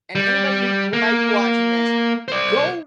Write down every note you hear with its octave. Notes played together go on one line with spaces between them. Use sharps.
G3
A#3
C5 D5